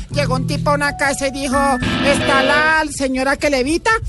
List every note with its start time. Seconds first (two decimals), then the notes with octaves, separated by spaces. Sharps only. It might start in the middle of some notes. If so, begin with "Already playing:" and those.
0.12 B2 E3
0.87 F#5
1.51 B3 E6 A6
1.82 F2 A2
2.20 B4 D#5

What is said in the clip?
Llegó un tipo a una casa y dijo, ¿está la señora que levita?